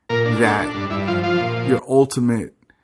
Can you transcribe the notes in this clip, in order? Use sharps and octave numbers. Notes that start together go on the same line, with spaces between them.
A#2 A#4
D4
D4 A4
D4
G2
G2 E4
F3 F4
F3 F4
A#2
F3